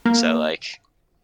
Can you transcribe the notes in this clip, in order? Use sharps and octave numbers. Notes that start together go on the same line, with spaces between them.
A#3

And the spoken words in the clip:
So like,